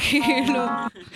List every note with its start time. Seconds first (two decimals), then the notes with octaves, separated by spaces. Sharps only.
0.20 A#3
0.48 A#3
0.58 C4
0.67 C#4